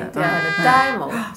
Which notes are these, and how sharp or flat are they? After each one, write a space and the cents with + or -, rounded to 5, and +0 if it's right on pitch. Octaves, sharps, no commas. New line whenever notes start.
G4 +45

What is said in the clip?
Inte jag heller. Nej. Däremot